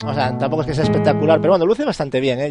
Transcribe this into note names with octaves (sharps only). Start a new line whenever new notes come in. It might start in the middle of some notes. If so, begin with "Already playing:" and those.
Already playing: A2 A3
B2
A2 E3 G#3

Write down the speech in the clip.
O sea, tampoco es que sea espectacular. Pero bueno, luce bastante bien, ¿eh?